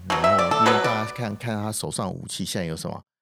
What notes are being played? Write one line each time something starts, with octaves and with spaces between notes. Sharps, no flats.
B2 F#3
E5
D5
A4
B2 F#3 B3 B4
D5